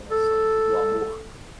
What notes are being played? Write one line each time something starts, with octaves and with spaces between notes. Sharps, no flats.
A4